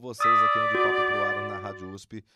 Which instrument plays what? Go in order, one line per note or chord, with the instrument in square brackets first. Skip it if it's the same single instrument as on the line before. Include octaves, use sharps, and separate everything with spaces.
[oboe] D5 [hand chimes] D#6 E6 B6
[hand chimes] F#4